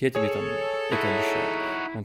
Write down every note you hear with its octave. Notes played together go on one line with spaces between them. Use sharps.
G#4 A4 C#5
D#4 E4 F#4